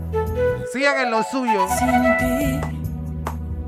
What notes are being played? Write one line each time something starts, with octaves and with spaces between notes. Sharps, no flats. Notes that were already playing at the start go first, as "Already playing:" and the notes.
A4
B4
C#5
E5
F#5
A5
A5
B5
F#5
E5
F#5
E5
F#5
E5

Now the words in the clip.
Sigan en lo suyo. sin ti